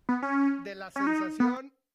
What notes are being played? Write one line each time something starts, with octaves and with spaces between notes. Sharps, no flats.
B3
C#4
C#4
D#4
B3